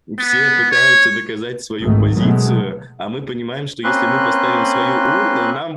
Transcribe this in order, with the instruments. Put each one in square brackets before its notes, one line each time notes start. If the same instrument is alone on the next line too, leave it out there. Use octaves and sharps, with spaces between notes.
[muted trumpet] B3
C#5
[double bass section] G#1 C#2 G#2 D#3 A3
B2 D#3 F#3 G#3 A3 B3
[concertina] A#3 C4 C#4 B4 C6 F#6